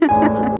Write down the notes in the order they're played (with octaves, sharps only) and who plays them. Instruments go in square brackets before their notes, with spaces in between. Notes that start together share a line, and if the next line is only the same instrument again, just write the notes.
[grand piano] A1 A2 G#3 D4 [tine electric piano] G#5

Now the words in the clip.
Есть это как